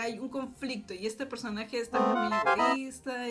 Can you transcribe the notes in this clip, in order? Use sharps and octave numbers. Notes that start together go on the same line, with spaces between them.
A3 B3 C4
F4 F#5
E5 A5 C6
G4 C5 F5 G#5
B3 E4 D#5 A#5 B5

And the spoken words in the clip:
hay un conflicto y este personaje es también muy egoísta